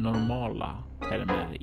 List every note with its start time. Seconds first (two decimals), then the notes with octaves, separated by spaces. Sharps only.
0.13 D2 G#2 F#6
1.01 A#1 C#4 D#6 B6
1.28 D3 F3 F#3 B3 C4 G#4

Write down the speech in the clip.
normala termer